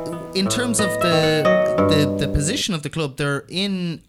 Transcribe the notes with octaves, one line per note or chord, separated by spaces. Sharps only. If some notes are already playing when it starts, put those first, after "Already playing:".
Already playing: E3 D#4
B3
A2
B3 D#5
E5
D#3
F#5
F#3 D#5
G2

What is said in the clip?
in terms of the the the position of the club, they're in.